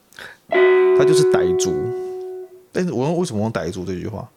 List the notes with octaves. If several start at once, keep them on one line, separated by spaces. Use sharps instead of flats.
F#4 E5